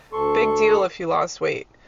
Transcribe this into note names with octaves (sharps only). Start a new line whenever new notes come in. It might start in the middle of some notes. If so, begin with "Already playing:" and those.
D2 A4 C6 C#6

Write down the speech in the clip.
Big deal if you lost weight.